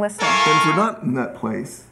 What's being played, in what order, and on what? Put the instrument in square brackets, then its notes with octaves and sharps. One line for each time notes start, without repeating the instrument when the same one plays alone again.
[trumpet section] E4 A4 A#4 F5 G#5 C#6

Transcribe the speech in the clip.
listen? And if we're not in that place,